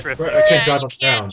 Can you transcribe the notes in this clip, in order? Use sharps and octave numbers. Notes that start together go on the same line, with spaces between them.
D#5